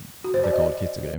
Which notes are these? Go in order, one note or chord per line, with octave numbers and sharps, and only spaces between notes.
F#4
C5
D5
D#5